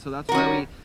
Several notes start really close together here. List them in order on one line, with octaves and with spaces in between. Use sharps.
A#4 F#4 C#4 G3